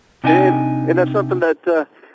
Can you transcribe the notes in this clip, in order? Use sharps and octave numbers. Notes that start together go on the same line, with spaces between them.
C3 D4 D#4 D#5 G5 G#5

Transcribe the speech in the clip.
is. And and that's something that uh,